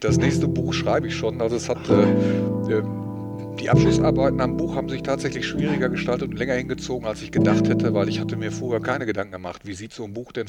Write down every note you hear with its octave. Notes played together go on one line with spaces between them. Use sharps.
F2 C3 E3
A2 G3 B3 D4
C2 C3 E3 A3 E4
E3 G3 D4
A2 E3 G3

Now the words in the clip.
Das nächste Buch schreibe ich schon. Also es hat äh, äh, die Abschlussarbeiten am Buch haben sich tatsächlich schwieriger gestaltet und länger hingezogen, als ich gedacht hätte, weil ich hatte mir vorher keine Gedanken gemacht, wie sieht so ein Buch denn